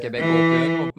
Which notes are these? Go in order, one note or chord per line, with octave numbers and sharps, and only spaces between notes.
E3